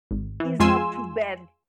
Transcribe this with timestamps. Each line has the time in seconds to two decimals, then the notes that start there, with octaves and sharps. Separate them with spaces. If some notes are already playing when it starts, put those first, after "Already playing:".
0.11 G#1
0.40 E3
0.60 F2 G#3 F4 G#5 C6 E6